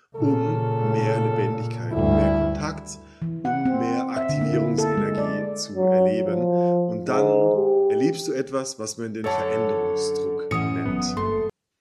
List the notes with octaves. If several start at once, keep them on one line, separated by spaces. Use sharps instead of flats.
A#2 C#3 A4
D2 G2 E4
E3
F#5
C4
E5
D3
A#3
E4
A4
G#3
D5
F#3
F3
G#2
G4
F#2 D3 A4 C#5 A5
F#2 A2 E3 C#4 D#6 C#7
G#1 D3 F#3 B3
G1 A3 A#3 C6